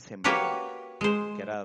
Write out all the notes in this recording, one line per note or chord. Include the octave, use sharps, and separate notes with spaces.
A#3 F#4 G4 B4 C#5 F#5
G#3 C5